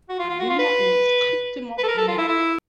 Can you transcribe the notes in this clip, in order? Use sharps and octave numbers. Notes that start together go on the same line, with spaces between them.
F#4
F4
F4
F#4
F4
B4
B4
A4
A#4
A4
F4
E4
E4